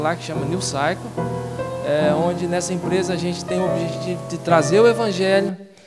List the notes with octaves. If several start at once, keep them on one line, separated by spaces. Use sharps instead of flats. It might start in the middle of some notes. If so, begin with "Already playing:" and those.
Already playing: B2 G3 A#3 A#4
E2 B2 G3 A#3
E2 B2 G3 A#3 B4
C5
F#2 C#3 F3 A#3
F#2 C#3 F3 A#3
D#5
D5
C3 E3 A3 C#5
C3 E3 A3 D#5
D5
C#5
D5
F3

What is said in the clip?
lá que chama New Cycle, é, onde nessa empresa a gente tem o objetivo de trazer o Evangelho,